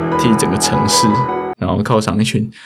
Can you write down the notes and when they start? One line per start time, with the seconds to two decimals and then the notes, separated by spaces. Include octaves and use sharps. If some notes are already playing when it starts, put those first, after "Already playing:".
Already playing: E1 E2 E3
0.12 B4 B5
0.63 G#5
0.73 B4 B5
0.92 B4 B5
1.10 B4 B5
1.28 F#4 F#5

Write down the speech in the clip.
替整个城市。然后犒赏一群